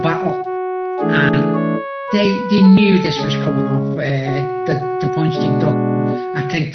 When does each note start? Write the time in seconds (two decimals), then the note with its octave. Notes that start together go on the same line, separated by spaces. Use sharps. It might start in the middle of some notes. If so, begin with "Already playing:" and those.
Already playing: F#4
0.45 F#4
0.98 E3 A3 D4 G#4
1.54 C#5
2.08 B4
2.63 A4
3.17 C#3 G#3 C#4 G#4
4.26 F#4
4.80 F#4
5.35 B2 G#3 D4